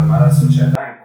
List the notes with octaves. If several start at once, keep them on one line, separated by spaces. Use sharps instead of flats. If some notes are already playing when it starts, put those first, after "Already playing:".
Already playing: D#3
C#3
B3